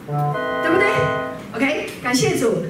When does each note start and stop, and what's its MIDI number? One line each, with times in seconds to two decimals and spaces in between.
0.09 0.28 50
0.33 1.49 57
0.33 1.49 60
0.33 1.49 71
0.33 1.49 75
0.33 1.49 84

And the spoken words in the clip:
对不对？OK，感谢主。